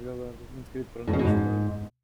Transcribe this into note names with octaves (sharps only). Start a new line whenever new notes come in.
A2
C#3
B2
G#2